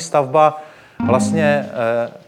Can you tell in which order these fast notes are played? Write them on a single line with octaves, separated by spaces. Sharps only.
A#3 G#2 C4 G#3